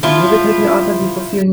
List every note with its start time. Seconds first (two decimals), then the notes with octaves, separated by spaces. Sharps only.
0.03 F3 E4 F4